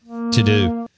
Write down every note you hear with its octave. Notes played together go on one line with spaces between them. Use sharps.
A#3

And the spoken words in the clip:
to do.